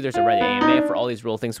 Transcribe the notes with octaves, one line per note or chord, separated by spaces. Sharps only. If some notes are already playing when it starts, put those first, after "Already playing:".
F4
B3
D#4
D4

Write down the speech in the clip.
There's a Reddit AMA for all these rule things.